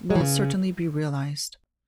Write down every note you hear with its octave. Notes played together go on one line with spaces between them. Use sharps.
G#3
E3
C#3